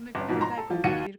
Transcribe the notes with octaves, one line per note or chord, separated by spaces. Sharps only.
G1
G#2 B2 F3
A#5 C6
A4
E3 F3 F4
D#2 F#4 F5 C#7 D#7